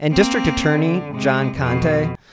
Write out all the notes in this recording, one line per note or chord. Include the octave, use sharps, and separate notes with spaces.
A#3 C4
D3
C3 G#3
F2 B2